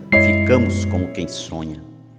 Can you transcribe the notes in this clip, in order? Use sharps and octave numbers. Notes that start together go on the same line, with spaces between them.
F#2 G#3 E4 C#5 D#5 C7